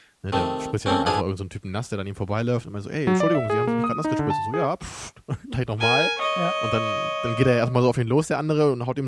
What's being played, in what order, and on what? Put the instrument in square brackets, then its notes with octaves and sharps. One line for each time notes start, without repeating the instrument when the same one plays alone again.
[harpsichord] C3 D#3 A3
A3 A#3 C4 C#4
D3 F3 D4 E4 G#4 B4
[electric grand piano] F#3
D5
E5
G#4
A#3
D#6
D#4
D3
A5
G#4
[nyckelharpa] A#4 G#5
C#5 D#5